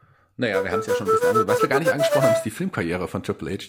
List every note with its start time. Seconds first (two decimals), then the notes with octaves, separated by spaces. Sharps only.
0.54 B4
0.71 A4
0.88 B4
1.06 A4
1.20 B4
1.34 A4
1.48 B4
1.59 A4
1.72 G#4
1.85 C5
1.99 E5
2.10 D5
2.21 E5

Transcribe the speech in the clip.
Naja, wir haben es ja schon ein bisschen angesprochen. Was wir gar nicht angesprochen haben, ist die Filmkarriere von Triple H.